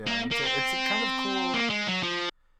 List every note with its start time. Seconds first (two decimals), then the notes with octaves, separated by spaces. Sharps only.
0.06 A#3
0.31 A#3
0.43 C4
1.54 A#3
1.70 G#3
1.87 F#3
2.03 F3